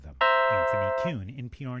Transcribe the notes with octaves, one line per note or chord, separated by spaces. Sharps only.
C5 E5 A#5